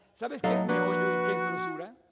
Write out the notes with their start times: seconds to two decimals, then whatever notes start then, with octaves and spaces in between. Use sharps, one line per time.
0.44 A2 F#3 D#4 A4 F5
0.69 F3 A#3 D4 F#4 B4